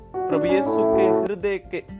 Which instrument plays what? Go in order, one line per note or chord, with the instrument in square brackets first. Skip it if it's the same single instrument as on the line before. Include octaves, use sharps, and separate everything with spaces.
[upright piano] F#4
D4
C#4
[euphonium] A2 [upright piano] E4
[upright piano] F#4